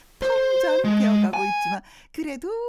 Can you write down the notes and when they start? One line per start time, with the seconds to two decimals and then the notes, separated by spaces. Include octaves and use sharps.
0.22 C5
0.84 G#3
1.34 G#5